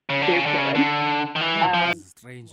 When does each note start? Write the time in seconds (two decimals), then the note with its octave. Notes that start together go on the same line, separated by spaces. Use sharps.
0.10 C#3
0.22 D3
0.33 C#3
0.46 D3
0.58 C#3
0.75 D3
1.36 D#3
1.41 E3
1.74 F3